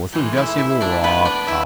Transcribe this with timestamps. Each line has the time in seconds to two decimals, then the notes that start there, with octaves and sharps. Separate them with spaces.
0.13 A2 E3 G#3
0.37 E4 E5
0.58 E4 E5
0.81 D4 D5
1.04 B3 B4
1.25 D4 D5
1.47 E4 E5